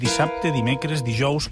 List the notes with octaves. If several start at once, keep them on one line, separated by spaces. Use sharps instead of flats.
E4 A#4 B4 F5 A#5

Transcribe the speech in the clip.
dissabte, dimecres, dijous,